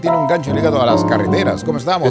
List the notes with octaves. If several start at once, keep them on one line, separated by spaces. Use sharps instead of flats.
E5 F5 A#5 B5 E6
G#1 D#2 E4
G#2 F3 D4 C#5 A#5
G2 D3 F#3 G#3
A#2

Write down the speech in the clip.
tiene un gancho en el hígado a las carreteras. ¿Cómo estamos,